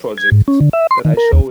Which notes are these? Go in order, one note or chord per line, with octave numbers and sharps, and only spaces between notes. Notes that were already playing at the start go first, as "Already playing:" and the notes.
G#6
G#2
C#4
D3
E5
C6
D#3
A#4
D#2